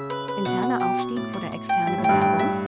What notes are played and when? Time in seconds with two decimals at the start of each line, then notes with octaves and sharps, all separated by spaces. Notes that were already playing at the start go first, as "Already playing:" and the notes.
Already playing: C#3 E5
0.10 B4
0.28 B4
0.45 B2 F#5
0.62 F#5
0.80 G4
0.99 C#6
1.16 A2 D5
1.33 C#6
1.52 C#6
1.69 G5
1.87 G2 E5
1.98 A2
2.04 G2 G5
2.21 G5
2.39 E5